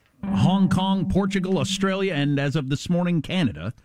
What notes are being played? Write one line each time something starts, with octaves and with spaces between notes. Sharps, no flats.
F#3 G3